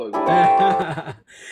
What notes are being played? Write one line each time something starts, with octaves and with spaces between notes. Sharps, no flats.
G3 D4 E4 G#5
C5 E5 G5 C#6
A4
D6